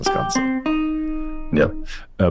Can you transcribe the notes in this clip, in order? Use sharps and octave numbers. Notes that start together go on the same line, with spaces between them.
G4
C4
D#4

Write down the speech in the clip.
das Ganze. Ja. Äh,